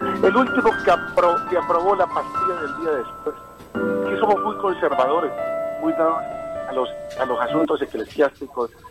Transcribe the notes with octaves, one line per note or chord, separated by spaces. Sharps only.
A2 G3 C4 E6
F6
F6
G6
F6
E6
A5
B5
B5
C6
E6
F6
A2 G3 B3 D4 F6
F6
D6
A5
F5
D5
E5
E5
F5
E5
D5
D5
D3 E5